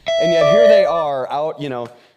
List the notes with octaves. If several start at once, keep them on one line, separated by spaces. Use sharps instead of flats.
E5
D5